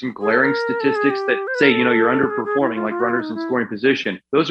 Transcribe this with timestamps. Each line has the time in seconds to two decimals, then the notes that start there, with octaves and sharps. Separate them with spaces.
0.21 G#4
0.31 A4
0.41 A#4
0.80 A4
0.95 G#4
1.10 G4
1.47 C5
1.55 B4
1.62 A#4
1.70 A4
2.30 G#4
2.45 G#4
2.60 E4
2.75 F4
2.90 F4
3.00 F#4
3.10 F4
3.20 D#4
3.34 E4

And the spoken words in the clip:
some glaring statistics that say you know you're underperforming like runners in scoring position those